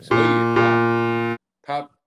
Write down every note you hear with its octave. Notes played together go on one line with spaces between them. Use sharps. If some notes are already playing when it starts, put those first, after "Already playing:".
A#2
A#2